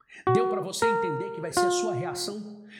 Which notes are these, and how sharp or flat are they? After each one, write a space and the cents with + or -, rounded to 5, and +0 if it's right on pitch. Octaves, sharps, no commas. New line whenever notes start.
F#4 +20
A#4 -20
F4 +30